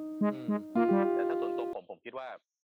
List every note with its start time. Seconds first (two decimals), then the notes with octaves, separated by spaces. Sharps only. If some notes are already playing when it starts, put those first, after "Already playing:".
Already playing: D#4
0.21 G#3
0.48 G#3
0.75 A#3 F4
0.88 G3 G4